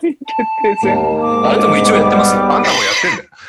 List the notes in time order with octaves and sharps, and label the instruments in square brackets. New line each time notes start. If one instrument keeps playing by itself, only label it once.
[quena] A5
[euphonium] D#2 [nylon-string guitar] A#3
[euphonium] G#2 [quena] D6
[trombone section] B1 G3 B3